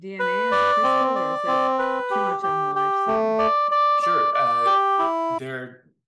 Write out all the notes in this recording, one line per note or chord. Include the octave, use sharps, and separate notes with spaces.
B4
D5
C4
D5
C4
B4
G4
G4
G4
A3
D5
D5
D5
D5
G4
E4